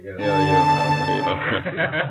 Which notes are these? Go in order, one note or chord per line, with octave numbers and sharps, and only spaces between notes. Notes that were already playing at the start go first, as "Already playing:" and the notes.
D3 A5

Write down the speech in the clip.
Yo yo.